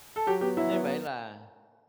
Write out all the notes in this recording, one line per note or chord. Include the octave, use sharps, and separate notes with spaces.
A4
F#3 G4
B3 G4
F#3 E4
B3
B3